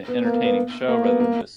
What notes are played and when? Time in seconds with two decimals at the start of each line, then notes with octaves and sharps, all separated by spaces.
0.08 B3
0.25 A#3
0.35 A#3
0.45 B3
0.88 A#3
1.04 B3
1.20 A#3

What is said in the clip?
an entertaining show rather than just